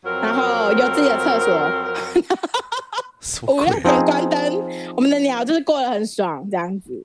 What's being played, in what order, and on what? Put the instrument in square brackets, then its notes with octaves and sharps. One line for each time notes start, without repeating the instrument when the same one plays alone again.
[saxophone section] F2 F#3 C4 A#4
[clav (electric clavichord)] F3 C4 D#4 G#4